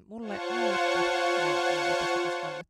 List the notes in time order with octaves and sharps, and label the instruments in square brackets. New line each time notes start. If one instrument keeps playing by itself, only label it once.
[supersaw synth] F4 C5 C#5 F#5 A5 C#6